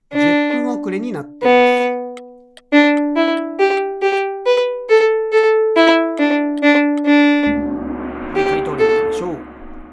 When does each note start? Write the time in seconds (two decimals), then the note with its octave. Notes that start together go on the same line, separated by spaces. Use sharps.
0.13 D4
1.43 B3
2.73 D4
3.16 E4
3.59 G4
4.02 G4
4.46 B4
4.89 A4
5.32 A4
5.76 E4
6.19 D4
6.63 D4
7.06 D4
8.36 G4
8.79 A4